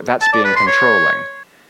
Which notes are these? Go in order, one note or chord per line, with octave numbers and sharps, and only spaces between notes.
A5
D5
B4
C6
C#5